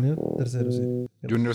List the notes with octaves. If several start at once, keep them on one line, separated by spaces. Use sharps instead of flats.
D#1
B2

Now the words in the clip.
Junior? Tercero, sí. Junior